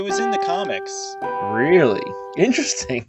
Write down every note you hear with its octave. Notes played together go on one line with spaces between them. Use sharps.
G4 G5
B4 G5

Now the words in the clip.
was in the comics. Really interesting.